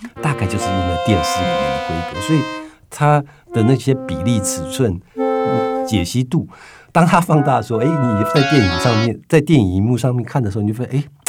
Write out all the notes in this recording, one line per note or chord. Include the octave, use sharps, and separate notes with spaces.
A#2 C4
C5 F5
B3 C4
D#4 C5
F4
C4
C4 A4
G#3 F#5
B4 E5
C#4 F5 F#5
D4 E4 F#4